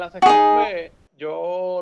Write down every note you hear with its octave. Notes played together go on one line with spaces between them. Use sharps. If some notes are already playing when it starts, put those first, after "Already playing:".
D#4 F#4 G#4